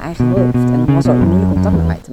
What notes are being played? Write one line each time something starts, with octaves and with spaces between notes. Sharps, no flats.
B2
B2
B2
C#3
B2
F#2
F#2
E2